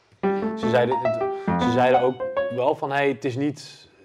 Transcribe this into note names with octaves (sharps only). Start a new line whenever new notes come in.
G3
A3
A3
A#5
E5
G4
F2
B3
F#5
C5
C#5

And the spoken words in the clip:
Ja. Ze zeiden, ze zeiden ook wel van, hey, het is niet